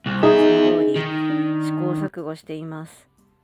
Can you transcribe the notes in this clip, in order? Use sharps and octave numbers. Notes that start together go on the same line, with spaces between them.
C2
B3 D#4 G#4 E5
D#3
D4